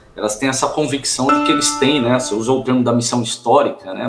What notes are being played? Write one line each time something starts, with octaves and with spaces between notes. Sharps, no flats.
D4 E6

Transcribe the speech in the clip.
elas têm essa convicção de que eles têm, né? Você usou o termo da missão histórica, né?